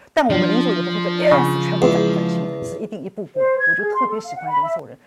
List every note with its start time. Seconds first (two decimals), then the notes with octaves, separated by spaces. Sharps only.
0.30 F3 D4
1.31 C#3
1.82 E2 G#3
3.35 C5
3.59 G#6
3.82 G#4
3.94 C6
4.07 A4
4.24 F5
4.36 F#5
4.48 B5
4.63 E5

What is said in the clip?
但我们零售也不会说 yes，全部转转型，是一定一步步来。我就特别喜欢零售人。